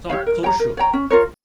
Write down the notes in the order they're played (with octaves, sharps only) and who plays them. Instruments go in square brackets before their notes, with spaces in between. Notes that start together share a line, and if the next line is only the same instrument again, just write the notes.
[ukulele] G4 C#5 F5
A#4
C#5 G5 A#5
A#4
C#5 G5 A#5
C#4
F4 A#4 C#5